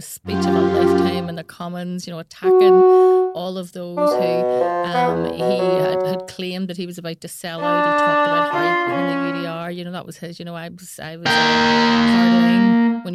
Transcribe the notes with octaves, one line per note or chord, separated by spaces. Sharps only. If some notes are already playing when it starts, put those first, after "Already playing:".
F#2 F4 G4
F#4
D4
B2
F3
B3
E2
B2
F#3
D4
F4
C#4
A#3 G5